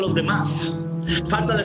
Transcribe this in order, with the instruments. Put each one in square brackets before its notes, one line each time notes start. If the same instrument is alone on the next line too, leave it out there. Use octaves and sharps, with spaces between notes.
[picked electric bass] G#2 D3 E3
E3
D2 E3 F3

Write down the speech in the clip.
los demás. Falta de